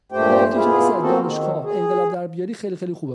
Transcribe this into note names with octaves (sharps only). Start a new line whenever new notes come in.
G2 A#2 A3 G4 C5 G5
B2 E4 F4 G#4
A#3 C4 F#4 A4
D#3
G#4